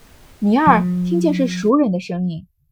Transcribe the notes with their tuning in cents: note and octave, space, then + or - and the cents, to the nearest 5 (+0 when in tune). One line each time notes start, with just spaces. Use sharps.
F3 +45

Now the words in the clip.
倪二听见是熟人的声音，